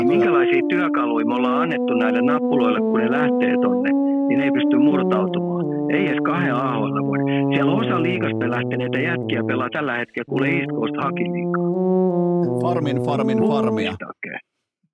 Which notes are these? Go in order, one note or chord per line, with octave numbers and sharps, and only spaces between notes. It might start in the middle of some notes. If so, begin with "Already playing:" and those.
Already playing: F4
D4
B3
B3
B3
A3
B3
C#4
D4
F#3
F3
D3
C#3
B2
A2
B2
A2
C#3
D3
F3
F#3
F3
B2
B2
A3